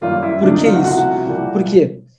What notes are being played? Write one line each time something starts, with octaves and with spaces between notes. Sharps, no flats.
F#2 D#3 G3 A#3 F4
E4
D2 C3 F3 D4
D#4
F4
F#4
C2 C3 F3 F#4
C2 A#2 G3 A#3